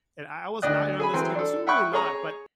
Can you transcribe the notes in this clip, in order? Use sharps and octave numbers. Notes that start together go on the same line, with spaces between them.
D2 D4 D5 D#5 G5 F#6
G#4 G#5 B5
E3 F#3 C4 G5 C6
D4 A4
E5 F#5 G5 B5 C#6 F#6
G#4 C#5 A#5 C#6